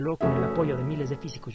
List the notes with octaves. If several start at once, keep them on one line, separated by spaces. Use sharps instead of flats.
F1 A3 C#4 F#4 G#4 E5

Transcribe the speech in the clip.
luego con el apoyo de miles de físicos